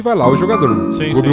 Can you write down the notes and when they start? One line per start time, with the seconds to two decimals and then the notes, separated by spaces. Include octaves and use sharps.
0.22 F2 C#3 F#3 A3 C6
0.52 D6
0.67 F#2 C#3 E3 A3 D#6
1.11 C3 E3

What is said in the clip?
vai lá o jogador. Sim, o clube sim.